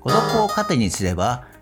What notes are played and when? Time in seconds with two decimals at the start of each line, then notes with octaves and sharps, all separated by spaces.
0.08 G#2 D#3 G3 D#5
0.29 F5
0.49 D#5